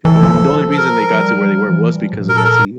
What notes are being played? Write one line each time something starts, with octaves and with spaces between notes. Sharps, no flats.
E3 A4
F3
A4
A#4
G3
F3
E3
F3
G3
F3
A2
A#2
A#4
A4
A#4